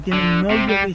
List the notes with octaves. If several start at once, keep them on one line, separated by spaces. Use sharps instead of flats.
D3
C3
G3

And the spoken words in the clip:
tiene un novio, que